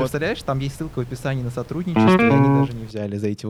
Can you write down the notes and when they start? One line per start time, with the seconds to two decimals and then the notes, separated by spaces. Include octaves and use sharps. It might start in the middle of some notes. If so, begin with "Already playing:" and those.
1.96 A2
2.08 F#3
2.19 A#3
2.30 C#3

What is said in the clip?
представляешь, там есть ссылка в описании на сотрудничество, и они даже не взяли за эти